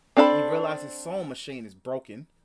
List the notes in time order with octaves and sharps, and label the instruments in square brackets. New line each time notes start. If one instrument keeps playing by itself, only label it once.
[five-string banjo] C4 D4 A4 F5 B5